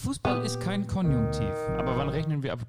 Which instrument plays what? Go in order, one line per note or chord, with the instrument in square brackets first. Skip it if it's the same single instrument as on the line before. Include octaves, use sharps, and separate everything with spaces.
[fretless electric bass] A#2 [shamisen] B3 [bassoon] G4
[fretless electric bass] D2 B2 [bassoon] D#3
[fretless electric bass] A1 C3 F3